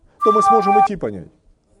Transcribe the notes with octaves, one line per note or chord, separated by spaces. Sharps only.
D6
G5
G5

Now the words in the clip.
то мы сможем идти по ней.